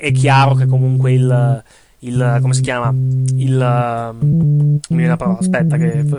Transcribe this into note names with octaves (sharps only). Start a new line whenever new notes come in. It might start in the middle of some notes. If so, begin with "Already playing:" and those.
C3
C3
C3
D3
E3
D3
E3
F#3
F#3
E3
D3
E3
D3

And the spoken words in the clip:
è chiaro che comunque il, il come si chiama? Il, ehm, mi viene la parola, aspetta che,